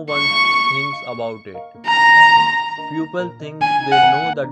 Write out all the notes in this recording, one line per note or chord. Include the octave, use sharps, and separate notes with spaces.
C#6
A#5
G#5
F#5